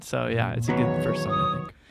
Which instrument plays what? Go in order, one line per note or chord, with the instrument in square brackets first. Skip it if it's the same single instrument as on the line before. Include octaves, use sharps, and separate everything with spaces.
[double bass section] G2 A#2
[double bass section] E2 [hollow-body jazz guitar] D#3 F#3 B3 [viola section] C#5
[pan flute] D#6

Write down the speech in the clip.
So yeah, it's a good first song, I think.